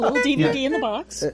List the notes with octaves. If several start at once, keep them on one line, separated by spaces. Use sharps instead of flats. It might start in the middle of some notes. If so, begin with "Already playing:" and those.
B4
A#4
A4